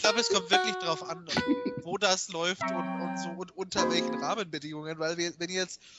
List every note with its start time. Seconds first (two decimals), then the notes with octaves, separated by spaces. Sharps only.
0.04 A#4
0.53 F#4
1.37 B4
2.61 F#3 C4 E5 G5 A#5 C#6
3.77 F#3 A#3 C4 D#4 G#4 C5 B5 G#6